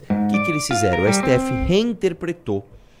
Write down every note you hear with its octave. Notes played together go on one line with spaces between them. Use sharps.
G#2
D5
F4
A#4
G3
C4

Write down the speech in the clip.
O que, que eles fizeram? O STF reinterpretou